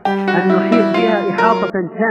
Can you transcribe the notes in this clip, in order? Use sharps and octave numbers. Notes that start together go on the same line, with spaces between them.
G3 G4
F#4
E4
E4
F#3 F4
G3
G3
G3
F#3 A#4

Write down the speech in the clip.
أن نحيط بها إحاطة